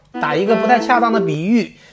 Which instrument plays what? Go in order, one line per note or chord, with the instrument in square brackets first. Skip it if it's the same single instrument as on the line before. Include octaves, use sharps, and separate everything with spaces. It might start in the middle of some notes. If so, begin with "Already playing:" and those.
[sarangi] B3 [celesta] E4
[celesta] B4
[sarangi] A3 [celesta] G4
[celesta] B4
E4
E4
G4